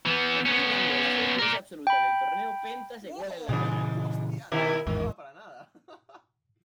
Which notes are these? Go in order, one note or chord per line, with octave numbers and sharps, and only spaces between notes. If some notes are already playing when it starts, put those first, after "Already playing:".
E3 B3
B3 C#4
A#4 D5
G5 B5
G2 A#2 C#3 E3 G#3
B2 D#3 E4
A1 E2 G#2 D#3